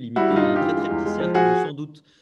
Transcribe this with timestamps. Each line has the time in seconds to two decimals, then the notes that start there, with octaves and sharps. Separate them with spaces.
0.16 G3 E4 F#4
0.31 G2
0.36 D#4 F4
0.46 G2
0.56 F4 G4
0.61 E3
0.76 G#3
0.91 E2
1.05 G#3
1.20 F3
1.34 F3 F#4 G#4